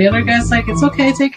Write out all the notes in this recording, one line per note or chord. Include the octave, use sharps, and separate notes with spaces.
G2 D6
A1
D6
E3 C#6
D6
B5